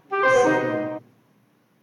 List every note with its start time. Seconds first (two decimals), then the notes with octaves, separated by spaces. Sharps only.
0.12 G4
0.23 C5
0.34 B3
0.44 D#4